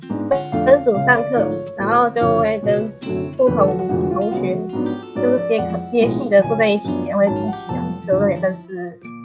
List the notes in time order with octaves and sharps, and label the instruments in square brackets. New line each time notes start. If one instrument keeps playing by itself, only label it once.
[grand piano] G#2 G#3 B3 D4
F#5
F2 F3 A3 D4 F5
C#2 C#3 G#3 F5
D5
G#1 G#2 F3 A3 C#5
A1 A2 F#3 A3
F#1 F2 D3 C#5
C#2 B2 G#3
F#2 D3 F#3 A3
F1 F2 D3 B4
A4
F#4
F#4
F1 F2 D3 F3 G#3 F#4
F4
D2 C#3 G#3 B3 F#4
G#2 F#3 B3 D4
G#2 F#3 C#4 D5
D5
F2 F3 G#3 F#5
B1 A2 F3 G#3 B3
F#1 F#2 C#3 G#5
F#2 F3 B3 D4
G#1 G#2 F#3 C#4 A5
F#5
F1 F2 F3 B3 A5
F#1 F#2 D3 F3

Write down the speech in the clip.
分组上课，然后就会跟不同同学，就是别科别系的坐在一起，也会一起聊天，都也认识